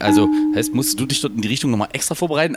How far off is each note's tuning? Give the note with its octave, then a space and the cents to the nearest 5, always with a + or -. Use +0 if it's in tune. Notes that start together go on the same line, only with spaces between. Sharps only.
D#4 -30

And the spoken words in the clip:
Also heißt, musst du dich dort in die Richtung nochmal extra vorbereiten?